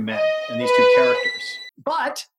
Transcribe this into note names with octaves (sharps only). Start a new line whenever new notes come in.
D#5
B4
B6